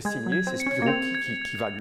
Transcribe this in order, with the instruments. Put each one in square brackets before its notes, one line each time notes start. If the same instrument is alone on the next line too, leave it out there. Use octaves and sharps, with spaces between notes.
[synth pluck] G#3 [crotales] G#6
[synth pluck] F#3
[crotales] G#6
[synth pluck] C4
[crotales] C#7
[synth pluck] C#4
A#3
[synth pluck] C4 [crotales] F7
[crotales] G#6
G#6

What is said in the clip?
signer, c'est Spirou qui, va